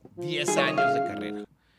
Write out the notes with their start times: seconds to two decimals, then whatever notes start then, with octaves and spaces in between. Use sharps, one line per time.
0.17 F3
0.48 D#3 G#4
0.58 C#5
0.67 D#5
0.77 C#3 F5
1.03 A#2
1.08 G#2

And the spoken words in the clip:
10 años de carrera.